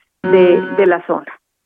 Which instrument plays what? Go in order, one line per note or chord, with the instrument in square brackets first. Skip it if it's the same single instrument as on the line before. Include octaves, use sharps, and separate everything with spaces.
[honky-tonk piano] F#3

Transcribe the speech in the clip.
de, de la zona.